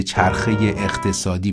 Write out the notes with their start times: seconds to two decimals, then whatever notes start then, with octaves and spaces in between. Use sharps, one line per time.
0.16 D2 G#2 B2 G3 G#3 A#4
0.78 E4